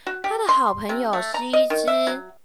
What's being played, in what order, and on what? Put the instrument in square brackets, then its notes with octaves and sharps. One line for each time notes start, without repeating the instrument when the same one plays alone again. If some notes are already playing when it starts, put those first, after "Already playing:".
[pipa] F#4
G4
C6
C3
A3
A#5
D#5
D#3
E5
F#3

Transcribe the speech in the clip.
他的好朋友是一只